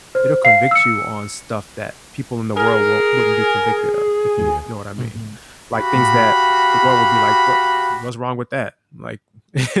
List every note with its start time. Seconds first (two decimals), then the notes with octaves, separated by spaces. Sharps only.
0.15 C5
0.44 F5 C7
0.71 E6 C#7
2.56 G#4 A#4
5.75 F#4 G4 F5 B5